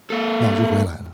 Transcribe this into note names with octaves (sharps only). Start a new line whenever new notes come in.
A#3 A4